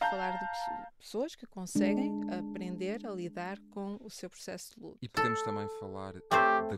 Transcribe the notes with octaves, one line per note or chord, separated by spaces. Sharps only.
F5 A5 A#5 G6
G#3 D4
A4
A3 C4 G4 C5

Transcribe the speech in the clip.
falar de pessoas que conseguem aprender a lidar com o seu processo de luto. E podemos também falar uh, da